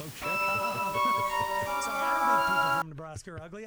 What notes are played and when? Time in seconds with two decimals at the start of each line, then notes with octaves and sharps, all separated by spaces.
0.22 G3 E6
0.39 G3
0.58 G3
0.76 G3
0.94 G3 C#6
1.12 G3
1.30 G3 A#5
1.48 G3
1.66 C#4 D6
1.83 C#4
2.01 E4
2.20 C#4
2.38 C#4 F6
2.57 E4